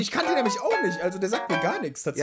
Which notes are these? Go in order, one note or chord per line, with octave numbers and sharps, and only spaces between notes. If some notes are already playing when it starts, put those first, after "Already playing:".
C3 F3 F#5
B4
C#4 A4 E5 G#5
F#3 A#3
C#4 E4 B4 G5